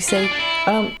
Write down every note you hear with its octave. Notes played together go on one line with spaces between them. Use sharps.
F4
G#4
D5
D4
E4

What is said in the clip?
see? Um,